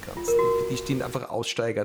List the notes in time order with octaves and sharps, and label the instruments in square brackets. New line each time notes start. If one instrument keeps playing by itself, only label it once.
[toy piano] F4
A#4
F#4